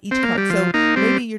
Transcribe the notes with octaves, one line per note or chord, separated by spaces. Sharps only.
C4
A#3
G3
F3
A#3 D#4
G3 C4